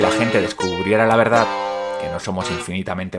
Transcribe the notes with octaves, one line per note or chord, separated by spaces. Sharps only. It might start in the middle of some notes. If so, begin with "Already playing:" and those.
G#2
A#4
G2 C5
A#2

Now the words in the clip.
la gente descubriera la verdad, que no somos infinitamente